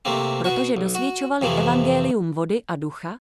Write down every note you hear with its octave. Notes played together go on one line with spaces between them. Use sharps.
C3 A3 A#3 C4
B2 F#4 C#6
B1
F#4
F2 C3 E3 F3 A3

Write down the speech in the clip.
Protože dosvědčovali evangelium vody a ducha,